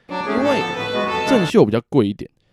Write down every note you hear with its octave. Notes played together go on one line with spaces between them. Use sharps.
F#3 D4
A3 C#4 G#4
G#2 A4
F3 B3
A2 B4
G#3 B3 F#4
F2 A4
C#3 G#3 D4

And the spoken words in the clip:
因为正秀比较贵一点。